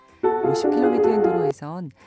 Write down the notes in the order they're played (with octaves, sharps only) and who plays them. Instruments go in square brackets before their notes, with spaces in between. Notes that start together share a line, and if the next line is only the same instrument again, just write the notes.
[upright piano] F#4 A4
F4 G#4
D4 F#4
F4 G#4
G#4
F#4 A4
F4 G#4